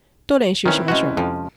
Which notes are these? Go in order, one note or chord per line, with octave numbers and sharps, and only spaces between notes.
D#3 C4 C#4 E4 B4
C3 G#3 C#4 F#4
F2 F3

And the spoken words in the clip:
と練習しましょ